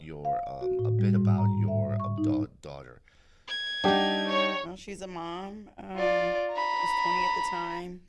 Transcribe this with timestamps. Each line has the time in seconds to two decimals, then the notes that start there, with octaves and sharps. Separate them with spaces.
0.25 F5
0.61 F#4
0.79 A2
0.99 G3
1.16 G#2
1.38 A#5
1.68 E5
2.00 C#6
2.18 D#4
3.47 G#6
3.84 G3 D4 D#4 G4 F#5
4.28 C#5
5.97 F4 D5
6.52 A#5 B5